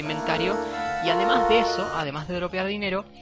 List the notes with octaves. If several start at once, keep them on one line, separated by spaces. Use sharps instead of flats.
A3 A#3 D4 E4 A4 A#4
F5 F#5 A5 B5 E6
F4 F#4 A4 A#4
D#5 F#6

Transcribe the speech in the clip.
inventario. Y además de eso, además de dropear dinero,